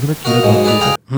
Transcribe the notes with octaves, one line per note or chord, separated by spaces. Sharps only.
F#4 A#4 D#5 F5 A#5
G#2 B2 F#3 G#3
G#4 A4 B4 D5 A#5
G#4 D5 F5 G5 A#5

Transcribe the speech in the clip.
था ना कीरत बहुत क्यूट है।